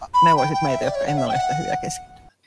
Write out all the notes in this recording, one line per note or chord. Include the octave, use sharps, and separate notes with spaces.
B5
G5
G5
E5
D5
C#5
F#5
E5
G5
F#5